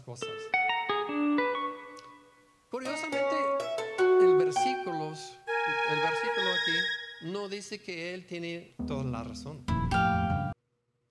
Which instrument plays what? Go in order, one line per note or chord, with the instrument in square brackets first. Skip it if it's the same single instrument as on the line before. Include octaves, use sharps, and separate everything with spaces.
[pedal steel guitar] A4
F#5
A#5
G#4
D4
B4
C#6
[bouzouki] D#4
C#4
E5
A4
F#4
G5
[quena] A#4 [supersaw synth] G#5
[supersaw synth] G#6 A#6
[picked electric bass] D#2 G#3 B3
[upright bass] D#1 [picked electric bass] E2 G2 F3 [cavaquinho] E4
[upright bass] F2 A2 [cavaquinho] G4 F5
[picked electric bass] D#1 C#3 [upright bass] G2